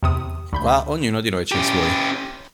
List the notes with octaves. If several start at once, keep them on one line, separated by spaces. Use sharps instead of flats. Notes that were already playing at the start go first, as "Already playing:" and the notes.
E2 C3 D#6
D2 B5 G6
C#4 G4